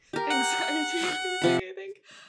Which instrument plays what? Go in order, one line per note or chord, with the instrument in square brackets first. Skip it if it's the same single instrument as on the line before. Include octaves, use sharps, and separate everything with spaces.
[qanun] G4 A#4
[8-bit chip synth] F#5
[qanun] C3 F3 B5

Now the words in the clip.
anxiety inducing i think.